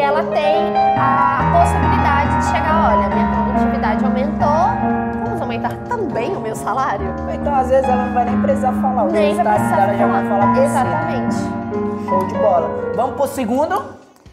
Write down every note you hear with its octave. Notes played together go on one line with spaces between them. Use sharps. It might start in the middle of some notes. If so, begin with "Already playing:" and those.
Already playing: G#3
G#3 C#5
D#5
G5
G#3 E5
G5
B2 A#5
B5
E2 A#5
G#5
B2 A#5
G#5
A#5
B2 A#5
G#5
C#2 D#5
B5
C#2 A#5
A#5
A#3
C#2
A#2 A#5
G#5
G5
A#3 G#5
A#2
A#2
C#3 A#5
C#3
D#2
D#2
G#2 G#5
G#2
G#2
G#3
A#2 A#5
A#3
A#2 B5
A#2
G2
G#3
B5
G2 A#5
C#5
G#3 B4
A#4